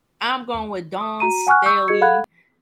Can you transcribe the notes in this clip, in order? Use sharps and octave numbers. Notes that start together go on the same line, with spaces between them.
D#6
F#4 A#5 D#7
F#5 G#5 C#6 F6 F#6
C#6 E6 G6
F#4 G#4 D#5 G#6 C#7
A4 F5 F#5 B5 F#6 G#6